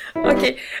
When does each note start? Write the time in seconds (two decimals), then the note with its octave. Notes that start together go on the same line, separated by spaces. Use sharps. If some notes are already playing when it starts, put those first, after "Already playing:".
0.16 E4
0.24 G3 B3 D#4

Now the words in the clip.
Okej,